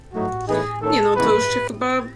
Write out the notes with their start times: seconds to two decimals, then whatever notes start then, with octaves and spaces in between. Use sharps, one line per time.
0.14 A2 F#3 A3 D#4 F#4
0.48 A2 E3 B3 D#4 G#4
0.82 D#3 A3 C#4 A4
1.16 C#3 E3 B3 D#4 B4